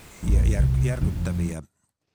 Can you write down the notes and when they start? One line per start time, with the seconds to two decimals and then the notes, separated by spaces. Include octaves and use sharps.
0.23 A#1 F2
0.58 C2
1.01 F2